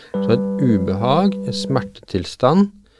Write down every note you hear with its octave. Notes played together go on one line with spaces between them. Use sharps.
G3 B4